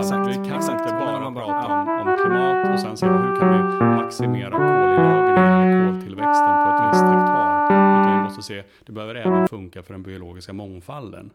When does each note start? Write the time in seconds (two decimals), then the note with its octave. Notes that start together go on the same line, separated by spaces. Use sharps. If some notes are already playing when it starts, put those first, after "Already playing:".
Already playing: G3
0.10 G4
0.50 E4
1.46 D4
1.66 D4
1.86 E4
2.06 F#4
2.17 G4
2.25 F#3 F#4
2.63 G3
3.02 F#3 G4
3.42 F#3
3.81 A#2
4.19 B2
4.53 E4
4.58 D3 F#4
4.97 E3
5.37 F#3
6.15 D4
6.92 F#3
7.70 G3
9.25 F#3 E4